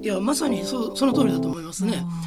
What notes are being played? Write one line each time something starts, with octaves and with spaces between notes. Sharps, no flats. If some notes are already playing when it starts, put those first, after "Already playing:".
Already playing: G3 C4 E4 A4
G3 D4 G4 C5
C3 E3 C4 A4 C5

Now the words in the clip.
いやまさにそその通りだと思いますね。